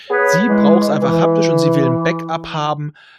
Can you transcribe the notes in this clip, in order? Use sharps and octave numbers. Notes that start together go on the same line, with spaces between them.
B3 G#4 B4 C#5
E3 G#3
E3